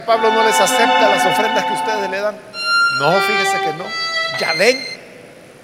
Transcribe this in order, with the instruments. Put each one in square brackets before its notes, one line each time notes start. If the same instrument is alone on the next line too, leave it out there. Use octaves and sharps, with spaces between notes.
[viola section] C4 F#5 A5
[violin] F6
G4
E5
C7